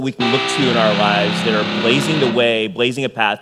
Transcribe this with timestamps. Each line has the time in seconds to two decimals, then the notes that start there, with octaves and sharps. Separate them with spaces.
0.21 E4 G4
0.61 F3 G#3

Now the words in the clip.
we can look to in our lives that are blazing the way, blazing a path